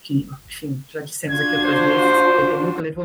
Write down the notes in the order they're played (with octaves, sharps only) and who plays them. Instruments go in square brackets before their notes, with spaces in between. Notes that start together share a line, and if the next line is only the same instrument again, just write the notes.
[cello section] D4 F4 F#4 [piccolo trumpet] G#6
[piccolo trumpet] C5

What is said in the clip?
que, enfim, já dissemos aqui outras vezes, o PT nunca levou